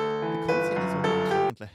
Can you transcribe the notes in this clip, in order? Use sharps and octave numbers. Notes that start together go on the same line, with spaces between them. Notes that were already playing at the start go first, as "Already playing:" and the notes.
Already playing: D2 A4
E3
G1 B4
F#2
G1 A4
G4